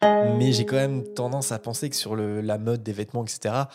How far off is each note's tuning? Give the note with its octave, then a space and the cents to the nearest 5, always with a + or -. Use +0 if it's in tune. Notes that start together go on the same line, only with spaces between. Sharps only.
G#3 +0 D#5 +0 G#5 +15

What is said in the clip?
Mais j'ai quand même tendance à penser que sur le- la mode des vêtements, etc.,